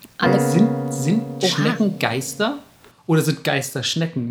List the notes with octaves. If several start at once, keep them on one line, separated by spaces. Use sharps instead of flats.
C#3 A#3 B3